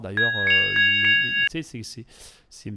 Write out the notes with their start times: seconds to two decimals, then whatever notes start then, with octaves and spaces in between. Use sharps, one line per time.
0.17 G#6
0.47 C#7 F7
0.76 G#6
1.05 C#7 F7